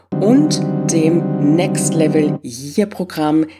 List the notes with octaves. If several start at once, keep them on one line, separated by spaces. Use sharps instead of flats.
D3 D#3 F#3 G3 C4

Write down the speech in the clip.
und dem Next Level Year Programm,